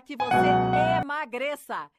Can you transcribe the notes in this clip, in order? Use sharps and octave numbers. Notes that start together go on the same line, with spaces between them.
G#5
C#2 B2 F#3 F#5
F#5